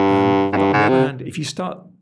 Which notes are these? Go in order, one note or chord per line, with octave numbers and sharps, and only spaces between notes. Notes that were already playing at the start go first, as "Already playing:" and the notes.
Already playing: G2
G#2
G2
G#2
C3